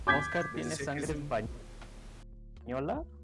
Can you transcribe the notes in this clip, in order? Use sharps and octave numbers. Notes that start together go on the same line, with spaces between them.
D6 G6 G#6 B6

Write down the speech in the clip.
Oscar tiene sangre es un- española.